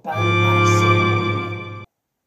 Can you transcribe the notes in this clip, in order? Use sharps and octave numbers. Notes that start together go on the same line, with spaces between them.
G#2 B2 F3 D6